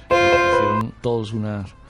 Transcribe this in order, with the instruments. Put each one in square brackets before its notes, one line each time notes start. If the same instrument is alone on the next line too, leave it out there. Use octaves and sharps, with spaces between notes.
[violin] F4 [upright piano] C5
[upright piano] C5
B4